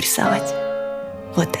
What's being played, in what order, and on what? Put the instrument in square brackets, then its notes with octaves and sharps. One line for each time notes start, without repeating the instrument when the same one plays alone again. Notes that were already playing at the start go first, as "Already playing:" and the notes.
[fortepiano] C#3 E5 F5 [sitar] C#4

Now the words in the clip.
рисовать. Вот